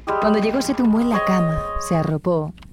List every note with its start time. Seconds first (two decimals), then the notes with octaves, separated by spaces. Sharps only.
0.07 G3 G#3 G4 G#4
1.12 G#4 C#5 D#5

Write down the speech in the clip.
Cuando llegó se tumbó en la cama, se arropó